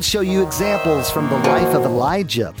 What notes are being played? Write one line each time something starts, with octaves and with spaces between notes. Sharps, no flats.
D#3 F#3
C5 E5
E3 A#3
F3 F#4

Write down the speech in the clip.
show you examples from the life of Elijah